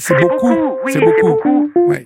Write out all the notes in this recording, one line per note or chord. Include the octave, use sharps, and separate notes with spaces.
C5
A4
D4
F4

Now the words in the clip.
C'est beaucoup. oui, c'est beaucoup. beaucoup. Ouais.